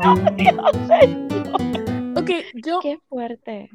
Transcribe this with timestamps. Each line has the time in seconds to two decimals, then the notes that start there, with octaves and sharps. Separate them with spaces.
0.02 F#3
0.16 A2 G3
0.39 G3
0.44 E3 A3
0.73 A2 B3
1.01 E3 C#4
1.30 A2 D4
1.45 C#4
1.59 E3 B3
1.73 A3
1.87 A2 B3
2.16 E3